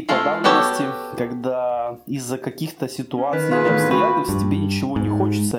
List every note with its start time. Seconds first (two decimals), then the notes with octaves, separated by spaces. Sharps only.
0.09 G#3 A3 F4 A4
0.44 B3 F#4 G4 A4 C#5
3.17 C#4
3.33 D#3 B4
3.51 F4 G#4 B4
3.65 E2 A2 D#3
3.91 F#4 B4 G5
4.29 G2
4.96 G#2